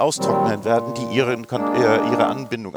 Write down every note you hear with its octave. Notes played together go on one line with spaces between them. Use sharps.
A#2 D#3 F#3 G3 C4
A#2
G#3 A#3 D4